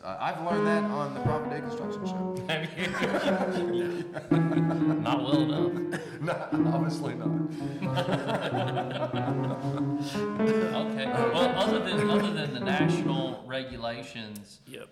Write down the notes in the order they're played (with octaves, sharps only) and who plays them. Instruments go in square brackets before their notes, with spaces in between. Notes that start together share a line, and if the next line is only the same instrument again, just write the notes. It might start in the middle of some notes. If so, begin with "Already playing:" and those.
[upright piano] G#3
B3
A#3
B3
A#3
G#3
F#3
G3
G3
F#3
F3
E3
E3
D#3
D3
D#3
F3
D#3
E3
E3
D#3
C#3
C3
C#3
B2
C3
C3
B2
C#3
C3
C#3
D3
C#3
D3
G#3
A3
B3
A#3
B3
A3
G#3
G3
F#3
E3
F3
E3